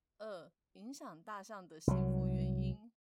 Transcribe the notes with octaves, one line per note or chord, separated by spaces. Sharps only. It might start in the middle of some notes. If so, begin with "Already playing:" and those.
C2 F#3